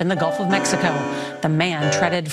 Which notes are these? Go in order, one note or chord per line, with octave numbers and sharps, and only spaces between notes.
C4 D4 D5
C#3 F3 B3 D4
G2 C#5 D5